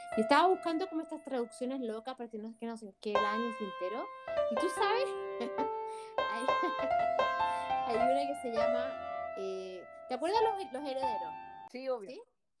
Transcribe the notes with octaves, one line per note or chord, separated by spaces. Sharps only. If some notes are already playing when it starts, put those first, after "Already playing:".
Already playing: F5
E5
C5
E5
D5
C5
G4
A4
C5
C5
E5
F5
E5
C5
A5
G5
E5
F5
D5
E5
A5
G5
A5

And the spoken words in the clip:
Y estaba buscando como estas traducciones locas para que no, que no la en el tintero. Y tú sabes, hay, hay una que se llama, eh, ¿te acuerdas los, los herederos? Sí, obvio.